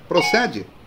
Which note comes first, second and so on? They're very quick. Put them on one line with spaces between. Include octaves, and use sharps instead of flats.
A#5 F#5 G#5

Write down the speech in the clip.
Procede?